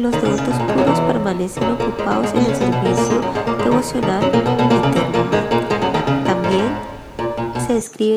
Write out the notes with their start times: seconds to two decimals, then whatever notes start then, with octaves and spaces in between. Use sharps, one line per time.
0.13 D#2 D#3
0.25 C#3
0.38 C#3
0.51 B2
0.59 A#2
0.68 G#2 G#3
0.78 F#2 F#3
0.87 E2 E3
1.57 E3
1.61 F#2 F#3
1.80 A#2 A#3
1.99 G#2 G#3
2.11 F#2 F#3
2.23 G#2 G#3
2.35 B2 B3
2.48 C#3 C#4
2.60 B2 B3
2.72 B2 B3
2.85 A#2 A#3
2.97 A#2 A#3
3.10 G#2 G#3
3.22 F#2 F#3
3.35 G#2 G#3
3.47 A#2 A#3
3.59 G#2 G#3
3.71 D#2 D#3
4.03 D#2 D#3
4.21 F#2 F#3
4.33 A#2 A#3
4.46 B2 B3
4.59 B2 B3
4.70 A#2 A#3
4.83 C#3
4.96 E2 E3
5.14 A#2 A#3
5.32 G#2 G#3
5.51 A#2 A#3
5.70 G#2 G#3
5.82 F#2 F#3
5.94 D#2 D#3
6.07 C#3
6.25 A#2
6.44 G#2
6.51 F#2
6.59 G#2
7.19 A#2
7.37 A#2
7.55 B2